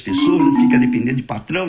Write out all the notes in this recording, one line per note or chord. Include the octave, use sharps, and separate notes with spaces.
C#4
D4
E4
C#4
B3
B3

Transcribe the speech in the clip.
pessoas, não fica dependendo de patrão,